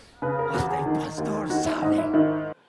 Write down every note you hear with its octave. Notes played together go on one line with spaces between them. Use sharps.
C#3 B4
A#4
E2 F#4
G#4
D#3
D#2
D#3 F#4
E4
G#2 D#4
E4
D#3 E4